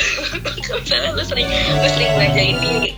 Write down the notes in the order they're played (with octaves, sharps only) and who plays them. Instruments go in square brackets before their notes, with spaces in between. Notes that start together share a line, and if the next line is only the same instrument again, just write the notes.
[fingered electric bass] F#2
[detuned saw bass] A1 [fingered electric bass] F#2 [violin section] C#5 D5 F#5
[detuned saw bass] D3 [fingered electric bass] D#3 [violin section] C#5 E5 F#5
[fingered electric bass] D2 B2 C#4
[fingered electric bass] C3 [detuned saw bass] E3 [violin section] B3 F6